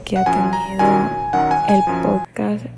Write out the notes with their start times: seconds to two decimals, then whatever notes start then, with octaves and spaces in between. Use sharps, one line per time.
0.16 F#5
0.26 F#2 F3 G#5
0.53 A#5
0.79 F#2 D#3 F#3 G#5
1.33 F#2 D#3 F#3 F#5
1.51 G#5
1.69 G#5
1.87 F#2 F3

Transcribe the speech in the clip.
que ha tenido el podcast